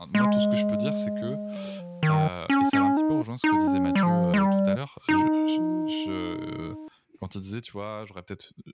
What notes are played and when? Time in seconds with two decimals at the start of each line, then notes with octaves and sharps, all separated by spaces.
0.15 G#3
1.56 G3
1.79 F3
2.03 D#3
2.50 C#4
2.73 C#4
2.97 D#4
3.44 D#4
3.67 C#4
3.95 G3
4.03 F3
4.34 G#3
4.38 G3
5.09 D#4